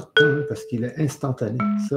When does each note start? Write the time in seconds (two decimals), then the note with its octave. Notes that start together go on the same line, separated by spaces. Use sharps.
0.17 A4
1.60 G#3